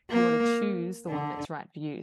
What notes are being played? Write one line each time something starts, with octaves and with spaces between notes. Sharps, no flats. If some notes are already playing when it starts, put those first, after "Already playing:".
A#3
D3